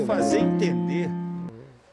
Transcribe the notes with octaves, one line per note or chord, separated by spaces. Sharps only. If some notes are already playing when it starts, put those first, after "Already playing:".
Already playing: G#3
C#4
F4
D#4
F3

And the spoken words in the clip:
Se fazer entender. Uhum.